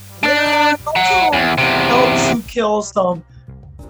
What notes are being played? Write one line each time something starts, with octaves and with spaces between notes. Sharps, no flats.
D4 D5
F#5 A#5
E2
E2 C3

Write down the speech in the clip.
yeah, it also helps you kill some